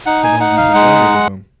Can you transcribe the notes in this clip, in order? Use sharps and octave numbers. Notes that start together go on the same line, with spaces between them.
D#4 F#5
G#5
D#4 F#5
F5
G#3 F#5